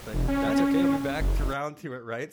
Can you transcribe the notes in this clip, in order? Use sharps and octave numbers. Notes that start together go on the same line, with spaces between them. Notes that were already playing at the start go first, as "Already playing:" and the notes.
F1
C#4
F#1